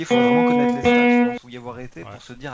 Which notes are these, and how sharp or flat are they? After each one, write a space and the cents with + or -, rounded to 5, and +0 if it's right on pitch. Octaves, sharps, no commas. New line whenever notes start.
B3 -25
B3 -35